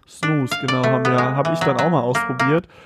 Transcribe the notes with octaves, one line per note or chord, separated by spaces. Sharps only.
D4
F5
D5
A3
B3
G#3
E3
F#3
F#3
A#3
A#3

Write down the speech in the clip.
Snooze, genau, haben wir, habe ich dann auch mal ausprobiert.